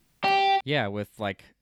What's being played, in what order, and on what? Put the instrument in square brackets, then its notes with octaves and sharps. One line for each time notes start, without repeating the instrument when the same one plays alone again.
[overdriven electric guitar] G4